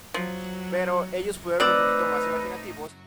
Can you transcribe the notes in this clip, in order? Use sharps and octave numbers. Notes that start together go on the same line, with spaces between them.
F3 F#3
A3 C4 D#4 B4 D5 E6 F#6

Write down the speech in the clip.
Pero ellos fueron un poquito más imaginativos